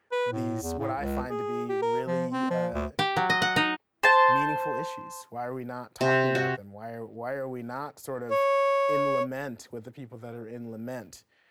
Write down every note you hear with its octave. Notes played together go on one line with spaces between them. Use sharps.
B4
A2
E2
A2
C#2
G#4
G4
A#4
F3
C4
F3
D2
G4
F#3
D#5
F#5
D#4
C5 A5
C3
F#4
C#5